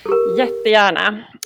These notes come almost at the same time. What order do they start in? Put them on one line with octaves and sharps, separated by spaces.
A4 G4 A#4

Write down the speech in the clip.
Jättegärna.